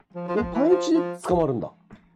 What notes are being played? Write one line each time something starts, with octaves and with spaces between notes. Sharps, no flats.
F3
F3
G#3
F3
E3
F3
F3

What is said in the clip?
のパンイチで捕まるんだ。